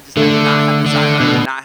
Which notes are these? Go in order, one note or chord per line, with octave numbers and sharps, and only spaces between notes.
D3 A3
D3
B2